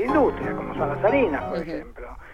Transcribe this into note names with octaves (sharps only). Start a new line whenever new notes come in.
F#2 F3 G#3 G#5 C6
G#2 D#3 F#3
C2 C3 F3 G#3
F#2 F3 G#3 F#5 A#5
F#3 D#5 F#5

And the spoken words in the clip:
industria, como son las harinas, por ejemplo.